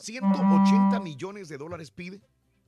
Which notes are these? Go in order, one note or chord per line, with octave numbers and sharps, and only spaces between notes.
G3
F#3
G3